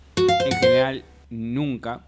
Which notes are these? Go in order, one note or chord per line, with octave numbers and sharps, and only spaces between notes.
F#4
F5
C5
F#5
C5